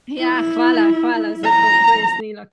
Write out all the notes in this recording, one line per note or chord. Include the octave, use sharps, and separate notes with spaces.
E4
A#5